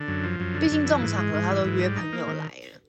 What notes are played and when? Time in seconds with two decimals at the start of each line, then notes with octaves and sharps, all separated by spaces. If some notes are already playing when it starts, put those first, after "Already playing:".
Already playing: D3
0.08 F#2
0.24 F3
0.40 F#2
0.54 D3
0.71 F#2
0.86 E3
1.02 G#2
1.18 G#3
1.34 G#2
1.50 E3
1.65 G#2
1.81 G3
1.96 D#4
2.13 A#3
2.27 D#3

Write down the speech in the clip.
毕竟这种场合他都约朋友来了。